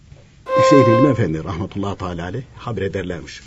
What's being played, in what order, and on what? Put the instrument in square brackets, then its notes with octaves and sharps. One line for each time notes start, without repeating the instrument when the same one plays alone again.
[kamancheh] C5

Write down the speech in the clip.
Hüseyin İlmi Efendi rahmetullahi teala aleyh haber ederlermiş.